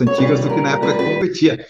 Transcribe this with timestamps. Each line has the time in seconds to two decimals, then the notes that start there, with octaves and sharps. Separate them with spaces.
0.07 C#5
0.18 A#2 G3 B4
0.50 A#4
0.82 A#2 G3 B4
0.99 B4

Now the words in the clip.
antigas do que na época que competia.